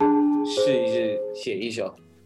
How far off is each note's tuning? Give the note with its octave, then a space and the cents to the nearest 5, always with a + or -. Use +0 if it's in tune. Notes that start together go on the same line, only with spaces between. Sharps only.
D4 +0 G#4 +0 A5 +10
G#4 +0 C5 +0